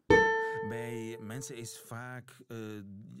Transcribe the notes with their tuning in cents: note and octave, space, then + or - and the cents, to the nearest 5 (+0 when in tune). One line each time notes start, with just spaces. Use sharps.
A4 +20